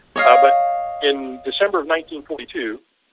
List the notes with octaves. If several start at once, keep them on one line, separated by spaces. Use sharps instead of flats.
C#5 D#5 F5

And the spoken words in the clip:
Uh, but in December of 1942,